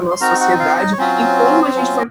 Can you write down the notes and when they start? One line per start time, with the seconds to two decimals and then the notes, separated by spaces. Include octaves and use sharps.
0.11 C6
0.21 C4 D#4 F#4 A#4 A#5
0.40 F#4 F#5
0.59 F4 F5
0.79 D#4 D#5
0.93 C#5
0.98 F#3 C4 C#4 F4 C5
1.75 F#3 C#4 F4